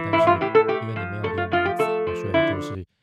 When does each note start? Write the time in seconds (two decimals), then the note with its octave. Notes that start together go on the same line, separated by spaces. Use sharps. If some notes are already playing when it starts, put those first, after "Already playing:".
Already playing: E3
0.13 A2 E4
0.27 F4
0.41 A2 G4
0.55 A4
0.68 A3 G4
0.96 F3
1.23 A3 A4
1.38 F4
1.52 F3 F4
1.65 G4
1.79 A3 A4
2.07 F3
2.34 D3 E4